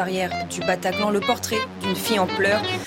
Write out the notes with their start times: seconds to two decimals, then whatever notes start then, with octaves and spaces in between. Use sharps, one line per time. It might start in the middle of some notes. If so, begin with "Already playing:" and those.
Already playing: F2
0.32 F5
0.62 E5
0.92 F#2 D5
1.22 C#5
1.53 C5
1.83 G2 B4
2.06 A#4
2.13 G#2
2.29 A4
2.45 A2
2.52 G#4
2.63 F#4